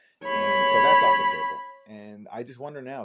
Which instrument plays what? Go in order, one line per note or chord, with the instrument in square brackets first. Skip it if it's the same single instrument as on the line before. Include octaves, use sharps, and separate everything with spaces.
[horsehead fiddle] C#5 B5